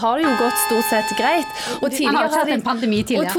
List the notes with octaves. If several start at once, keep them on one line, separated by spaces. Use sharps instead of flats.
G#4 C5 A5